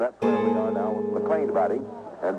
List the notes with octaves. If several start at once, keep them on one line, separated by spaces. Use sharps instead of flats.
G#2 G#3 A#3 G#4 A4 C5